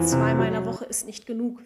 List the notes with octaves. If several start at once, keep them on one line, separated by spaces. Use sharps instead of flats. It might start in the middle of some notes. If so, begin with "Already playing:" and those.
Already playing: F2 E3
C3
F#3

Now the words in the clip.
Zweimal in der Woche ist nicht genug.